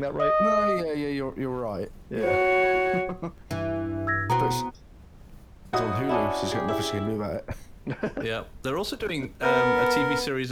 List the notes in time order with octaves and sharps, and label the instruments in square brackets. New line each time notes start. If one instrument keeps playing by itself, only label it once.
[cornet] D#5
[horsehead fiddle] F#4 C#5
[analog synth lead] G2 [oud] E3
[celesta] E6 G#6 A#6
[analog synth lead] B2 [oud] B3 C4 F#4 [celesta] A#5
[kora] F#3 D#4 E4 [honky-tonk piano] F#4 D#6
[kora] C#4 D4 E4
G4 G#4
[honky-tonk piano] E4
[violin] B3 [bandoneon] A#4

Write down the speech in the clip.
that right? No, yeah, yeah, you're you're right. Yeah. But it's- it's on Hulu, so she's got nothing she can do about it. Yeah, they're also doing um, a TV series